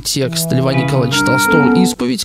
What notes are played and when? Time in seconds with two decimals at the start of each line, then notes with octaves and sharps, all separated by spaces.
0.20 E3
0.72 C#3 B4
1.12 G2 D4 A#4
1.46 B3 C#4 A4